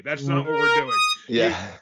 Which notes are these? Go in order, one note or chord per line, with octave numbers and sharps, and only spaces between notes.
C#3
A#4
D#6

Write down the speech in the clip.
That's not what we're doing. Yeah.